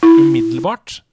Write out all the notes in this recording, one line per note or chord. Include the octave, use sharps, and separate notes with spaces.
E4